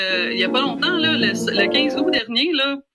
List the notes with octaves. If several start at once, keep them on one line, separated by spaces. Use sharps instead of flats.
A#3 F4
A#3
C#4 F4
F3
A#3 D#4
A#2
F3 A3
A#3
F4 A4 C#5 F5
C4
D#4 F#4